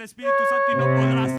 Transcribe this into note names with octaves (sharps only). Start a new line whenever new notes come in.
C#5
C3